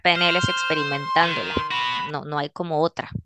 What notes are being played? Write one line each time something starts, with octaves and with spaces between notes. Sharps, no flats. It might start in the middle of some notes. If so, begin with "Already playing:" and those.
C5 F6
C6
D#3
C6
B3 F#4 B5